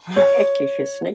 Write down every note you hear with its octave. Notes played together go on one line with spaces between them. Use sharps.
C#5